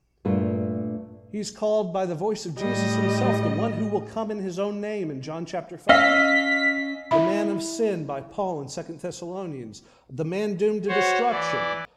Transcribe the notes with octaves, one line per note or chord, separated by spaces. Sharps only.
G2 A#2 A3 F4 A#4
A2 G3 D#5
C#4 D#5 F5 E6 B6
E4 E5 B5
F#4 C5 C#5
E3 D5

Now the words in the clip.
he's called by the voice of Jesus himself, the one who will come in his own name in John chapter 5. The man of sin by Paul in 2 Thessalonians. The man doomed to destruction.